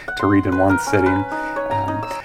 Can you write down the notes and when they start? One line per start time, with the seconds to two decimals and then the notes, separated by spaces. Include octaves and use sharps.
0.08 F#5
0.19 C6
0.52 B4
0.69 A#4
0.87 C#4
1.06 B4
1.32 D#4
1.56 C#5
1.71 A#5
1.88 D#4
2.03 E6